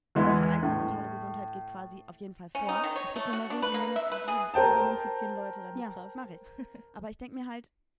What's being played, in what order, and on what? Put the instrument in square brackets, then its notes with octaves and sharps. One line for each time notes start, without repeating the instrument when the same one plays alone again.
[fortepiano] E2 E3 G#3 B3
A2
[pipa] C#4
D#4
D#3
C#5
A3
F#4
D4
B4
A#3
E5
B4
G#4
[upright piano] A#4 C5 G5 A5